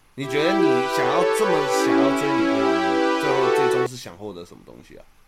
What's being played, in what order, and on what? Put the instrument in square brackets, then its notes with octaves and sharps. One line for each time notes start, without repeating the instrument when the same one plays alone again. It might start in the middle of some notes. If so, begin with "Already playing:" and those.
[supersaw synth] E4 G4
G4 B4
A4 C#5
G4 B4
C#4 E4
C#4 E4
E4 G4
G4 B4
F#4 A4